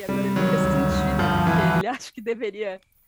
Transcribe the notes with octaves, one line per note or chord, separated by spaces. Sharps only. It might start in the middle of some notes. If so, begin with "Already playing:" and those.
C3 G3
D#3 F#3
D2
D2
G2 F3
E3